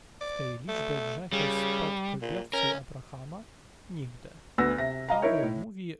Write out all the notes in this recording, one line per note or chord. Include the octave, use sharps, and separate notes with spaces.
D5
A3
C#3 G3
A#2
C#4 A#4
D2 B3 E6 A#6
C3 E5 A#6
D#5 F5 A#5
D#4 E4 A#4 C#5
A2